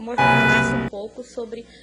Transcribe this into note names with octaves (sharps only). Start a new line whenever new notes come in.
F#1 C2 B4 G#5